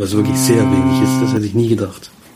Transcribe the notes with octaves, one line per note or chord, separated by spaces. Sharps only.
C3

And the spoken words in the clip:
was wirklich sehr wenig ist. Das hätte ich nie gedacht.